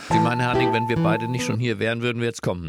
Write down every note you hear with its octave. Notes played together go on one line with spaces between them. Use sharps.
E3 A5
B3 E4 G4
E3
B3